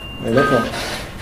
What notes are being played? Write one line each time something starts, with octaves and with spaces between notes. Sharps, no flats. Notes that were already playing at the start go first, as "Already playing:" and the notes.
Already playing: F7
D#6 G6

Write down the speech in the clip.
D'accord.